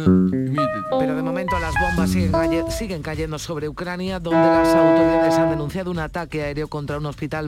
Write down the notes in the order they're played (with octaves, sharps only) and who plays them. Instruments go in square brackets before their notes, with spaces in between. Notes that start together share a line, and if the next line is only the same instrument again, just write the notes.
[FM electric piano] F#2
C3
D#5
C4
B5
G#5
F#2
E4
[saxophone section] E3 E4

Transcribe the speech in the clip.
Pero de momento las bombas siguen, siguen, cayendo sobre Ucrania, donde las autoridades han denunciado un ataque aéreo contra un hospital